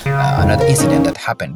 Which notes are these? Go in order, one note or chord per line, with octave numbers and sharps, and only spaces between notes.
C#3
F2 A2 D#3
A#4
A#3 C#4 D#4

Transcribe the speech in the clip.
uh, another incident that happened.